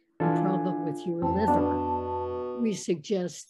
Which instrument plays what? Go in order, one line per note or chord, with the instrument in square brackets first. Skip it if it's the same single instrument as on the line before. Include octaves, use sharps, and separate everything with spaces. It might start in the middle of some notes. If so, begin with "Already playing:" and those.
[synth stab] E3 A4 [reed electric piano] D4 F4 G#5
[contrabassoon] A1 [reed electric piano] F2 [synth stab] C4 [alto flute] A5
[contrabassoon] B2 [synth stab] B3 D4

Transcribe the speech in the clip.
a problem with your liver we suggest